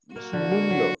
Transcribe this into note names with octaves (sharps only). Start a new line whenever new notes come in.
A#3 F#4
D3
A#3
F#3